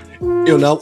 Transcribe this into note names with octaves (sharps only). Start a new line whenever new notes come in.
F4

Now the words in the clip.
Eu não.